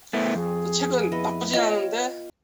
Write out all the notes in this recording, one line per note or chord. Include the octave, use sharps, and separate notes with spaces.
A3 B3 E4 C5
F2 G#4
B3 E4 D#5
F4 C#5 D#5 G5